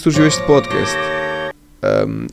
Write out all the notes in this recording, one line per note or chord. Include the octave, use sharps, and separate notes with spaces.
A#2 F3 G#3 C#5 D6 A#6
D#2 A4 C#5 G6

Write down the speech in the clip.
surgiu este podcast. Um,